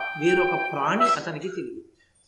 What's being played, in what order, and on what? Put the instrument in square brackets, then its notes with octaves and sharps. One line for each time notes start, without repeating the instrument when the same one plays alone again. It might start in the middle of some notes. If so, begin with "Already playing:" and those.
Already playing: [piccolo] G5
E5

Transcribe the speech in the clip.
వేరొక ప్రాణి అతనికి తెలియదు.